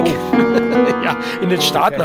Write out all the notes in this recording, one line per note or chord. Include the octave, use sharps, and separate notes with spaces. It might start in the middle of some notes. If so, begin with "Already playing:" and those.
Already playing: E2 D3 F#3 B3
A#3
B3
D3 F#3